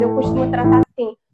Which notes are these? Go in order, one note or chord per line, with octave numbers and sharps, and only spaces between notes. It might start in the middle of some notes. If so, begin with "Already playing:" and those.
Already playing: A2 A3
A1
A2 E3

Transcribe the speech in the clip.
eu costumo tratar assim.